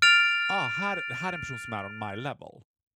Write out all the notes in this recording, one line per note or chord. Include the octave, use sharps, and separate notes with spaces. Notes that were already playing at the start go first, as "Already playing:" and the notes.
F6 A6 D7 F7